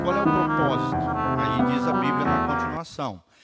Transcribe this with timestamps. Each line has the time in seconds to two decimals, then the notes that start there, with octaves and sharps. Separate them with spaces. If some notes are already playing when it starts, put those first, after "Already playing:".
Already playing: C#2 F3
0.08 C#4
0.25 D#3 B3
0.48 A#3
0.59 C3
0.70 B3
0.92 E2
1.07 A#3
1.14 A3
1.25 C3
1.36 A3
1.59 G3 B3
1.81 G3
1.92 F#3 G3
2.03 G#3
2.25 E2 A3
2.48 A#3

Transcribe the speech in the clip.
Qual é o propósito? Aí diz a Bíblia na continuação: